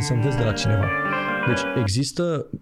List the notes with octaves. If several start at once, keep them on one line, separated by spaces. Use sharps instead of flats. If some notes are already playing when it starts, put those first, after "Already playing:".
Already playing: D3
G3
A#3
C#4
D3 D5
G3
C5
A#3
B4
C#4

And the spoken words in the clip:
să înveți de la cineva. Deci există,